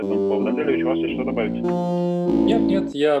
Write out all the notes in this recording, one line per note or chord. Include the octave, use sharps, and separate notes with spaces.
G2
B2
E2
A#1
F3
A1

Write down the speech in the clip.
этому поводу. Андрей Ильич, у вас есть что добавить? Нет, нет, я